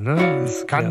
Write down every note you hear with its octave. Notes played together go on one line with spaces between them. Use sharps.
E4 F#4 C#5 D5 F5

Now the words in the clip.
Ne? Es kann Ja.